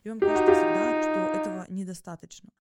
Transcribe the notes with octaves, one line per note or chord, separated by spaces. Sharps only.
D#4 G4
F#4
F4 G4